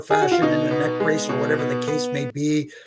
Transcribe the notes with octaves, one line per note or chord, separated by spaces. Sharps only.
G#4
F#4
F4
B2 D#4
B3
G#3
B2
B3
B3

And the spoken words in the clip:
fashion in a neck brace or whatever the case may be,